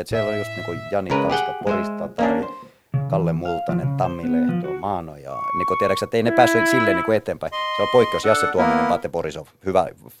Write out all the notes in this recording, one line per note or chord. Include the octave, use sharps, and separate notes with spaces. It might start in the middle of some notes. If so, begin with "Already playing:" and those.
A2 E5
C#3 G#3 A#4 B4
G4 G#4 F#5 G5
G#3 C5 E5
A#3 C#4 D4
C5
C#3
E3
F5
F3
C#3
C5
B3
F3
F#4
C#6
E4
D#5 C6
D4 A4 F#5
A#3 B3 E4 A#4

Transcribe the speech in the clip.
Et siellä on just niin kuin Jani Tanska, Porista, Tari, Kalle Multanen, Tammi Lehto, Maano ja niin kuin tiedätkö, että ei ne päässyt silleen niin kuin eteenpäin. Se on poikkeus, Jasse Tuominen, Bate Borisov, hyvä